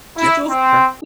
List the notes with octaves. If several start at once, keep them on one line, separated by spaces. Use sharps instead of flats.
E4
C4